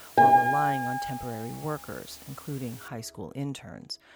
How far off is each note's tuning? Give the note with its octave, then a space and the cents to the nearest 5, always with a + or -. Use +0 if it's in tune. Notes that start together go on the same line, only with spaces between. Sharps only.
G#5 -40